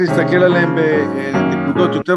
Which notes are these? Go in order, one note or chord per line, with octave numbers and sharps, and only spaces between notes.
C3 D#3 G#3 C#4
C#3 F3 A#3
G#2 F#3 C#4
F#2 D#3 F#3 A#3 C#4
A#2 G#3 C#4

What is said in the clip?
להסתכל עליהם בנקודות יותר